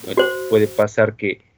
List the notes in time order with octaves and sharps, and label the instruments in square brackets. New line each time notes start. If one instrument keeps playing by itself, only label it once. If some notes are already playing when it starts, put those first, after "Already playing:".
[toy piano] F#4 C5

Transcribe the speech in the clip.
puede pasar que